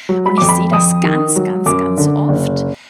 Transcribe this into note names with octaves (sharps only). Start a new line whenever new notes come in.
F#3
B5
F2 D6
B5
F2 D#6
D#3
F#3
F#2 D6
D3
F#1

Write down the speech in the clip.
Und ich sehe das ganz, ganz, ganz oft,